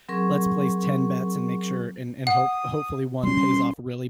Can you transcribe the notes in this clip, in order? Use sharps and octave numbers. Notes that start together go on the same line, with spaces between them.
F#3 C4 G#4 A#4 C#6
F#5 D#6
G3 C#4 C6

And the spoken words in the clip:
let's place 10 bets and make sure and, and hope hopefully one pays off really